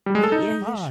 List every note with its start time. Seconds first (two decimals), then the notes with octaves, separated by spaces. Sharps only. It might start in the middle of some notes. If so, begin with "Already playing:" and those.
0.06 G3
0.15 G#3
0.23 A4
0.32 D#4